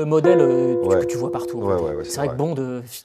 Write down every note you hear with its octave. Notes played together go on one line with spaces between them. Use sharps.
F4 B4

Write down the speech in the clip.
le modèle euh, tu- Ouais. que tu vois partout. en Ouais, fait. ouais, ouais, c'est c'est vrai, vrai. que Bond, euh,